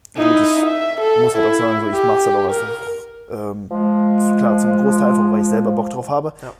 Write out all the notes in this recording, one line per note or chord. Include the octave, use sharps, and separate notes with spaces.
D#4 E4
E5
A4
E4
G4
A#4
F3 G#3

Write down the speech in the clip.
gut, ich muss halt auch sagen, so ich mache es halt auch einfach ähm, klar zum Großteil einfach, weil ich selber Bock drauf habe.